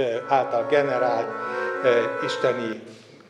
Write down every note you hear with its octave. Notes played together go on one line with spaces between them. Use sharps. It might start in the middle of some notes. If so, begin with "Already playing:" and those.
A4 B4
C#4
A4
C#4
A#4
C#4 A4 B4
A#4
A3
A4 B4
F#4
A#4 C5
C#4 A4 B4
A4
A#4 C5
A4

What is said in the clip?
által generált isteni